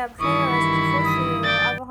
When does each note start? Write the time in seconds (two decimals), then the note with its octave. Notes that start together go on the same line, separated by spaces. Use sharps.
0.20 G2 D#3 E3 E4 C#6 D#6
0.52 B5
1.05 D#6
1.43 D5 G5 A6